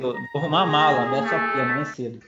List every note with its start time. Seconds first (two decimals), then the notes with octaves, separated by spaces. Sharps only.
0.15 A#5
0.55 A#3 G#4
1.24 A3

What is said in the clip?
Vou arrumar a mala, Beto P amanhã cedo.